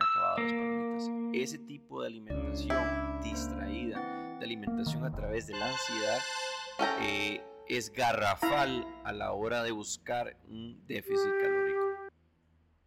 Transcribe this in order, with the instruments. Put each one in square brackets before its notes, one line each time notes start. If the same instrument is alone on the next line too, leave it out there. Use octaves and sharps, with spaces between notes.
[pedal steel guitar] E6
A#3
[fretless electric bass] C#2 C#3 [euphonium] D4 [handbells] D5
[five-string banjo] E4 [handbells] D6
[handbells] A#3 C5
[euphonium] E3 [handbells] C4 F#5 A6
[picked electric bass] A#3
D#3
E1
[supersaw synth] C5 A5 F#6
[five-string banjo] C#4 A4 G5 A#5
[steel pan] E4 E5 F5 A#5
[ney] G4